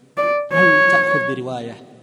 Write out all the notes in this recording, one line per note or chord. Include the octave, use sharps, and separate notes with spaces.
D5
C#5